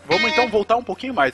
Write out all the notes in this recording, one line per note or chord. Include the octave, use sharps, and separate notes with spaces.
D#4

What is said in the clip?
Vamos então voltar um pouquinho mais.